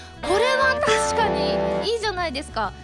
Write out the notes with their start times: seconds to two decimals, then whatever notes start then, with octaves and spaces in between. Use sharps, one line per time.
0.23 A#2 A#3 D5
0.87 F2 A4
1.18 E3 G3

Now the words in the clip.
これは 確かにいいじゃないですか。